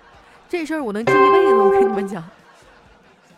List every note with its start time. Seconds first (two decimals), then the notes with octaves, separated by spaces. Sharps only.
1.07 G4 C5